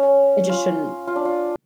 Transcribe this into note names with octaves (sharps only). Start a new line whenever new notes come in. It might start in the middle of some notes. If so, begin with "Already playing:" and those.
Already playing: C#4
F4
F4
D4
F4